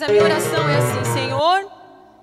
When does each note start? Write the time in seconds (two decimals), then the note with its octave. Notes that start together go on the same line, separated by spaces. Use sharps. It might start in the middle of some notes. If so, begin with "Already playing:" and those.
0.08 G#3
0.20 F#3
0.32 F3
0.44 D#3
0.57 D3
0.73 B2
0.90 G#2
1.05 A#2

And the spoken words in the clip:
a minha oração é assim: Senhor,